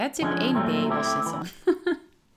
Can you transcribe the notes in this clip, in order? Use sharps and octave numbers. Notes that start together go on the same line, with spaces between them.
F2 D3 F3 G#3 C#4
A#2 F#3 A3 C4
A3 C4 E4 G4
E3